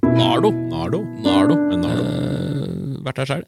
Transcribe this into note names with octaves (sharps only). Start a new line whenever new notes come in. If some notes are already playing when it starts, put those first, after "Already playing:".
B2 E4
D4